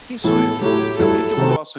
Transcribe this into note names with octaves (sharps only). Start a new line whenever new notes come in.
A2 E3 B3 E4 A4
A2 F#3 A3 E4 G4
G2 F#3 A3 E4 A4
C3 D#3 F#3 A3 C4